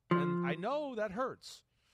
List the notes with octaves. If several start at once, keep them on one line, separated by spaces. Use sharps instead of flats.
F3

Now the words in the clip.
And I know that hurts.